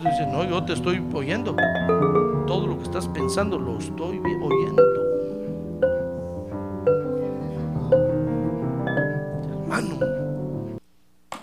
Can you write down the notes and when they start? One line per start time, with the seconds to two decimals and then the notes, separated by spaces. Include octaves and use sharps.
0.05 G1 F5
0.23 G2
0.41 G2
0.59 E2
0.75 B2
0.92 B2
1.10 G2
1.28 G2
1.46 F3
1.58 D#5
1.63 F2 E5
1.75 D#5
1.81 F2
1.89 A4
1.98 D3 G#4
2.15 A#3 G#4
2.32 D2
2.50 F3
2.67 F2
2.85 F2
3.03 F2
3.20 F#2 G4
3.38 F#2
3.56 F#2
3.72 D#3
3.90 F#3
4.07 F#3
4.25 G#1 F4
4.42 F3
4.51 G4
4.60 G#1
4.78 F3 B4
4.95 D4
5.12 D4
5.30 G#3
5.47 E2
5.64 F3
5.82 F2 C5
5.99 F2
6.17 F2
6.35 G2
6.51 G2
6.70 F#3
6.86 D3 B4
7.04 C4
7.21 G3
7.40 D#2
7.56 D#2
7.75 E1
7.92 D#3 C5
8.09 D#3
8.27 A#3
8.44 E3
8.62 C3
8.79 G3
8.87 D#5
8.96 D3 D5
9.14 D3
9.32 G#1
9.49 G3
9.67 E4
9.83 E4
10.01 G1 C5
10.19 D3
10.36 F#3
10.53 A2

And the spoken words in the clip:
Dice, no, yo te estoy oyendo. Todo lo que estás pensando lo estoy oyendo. Hermano,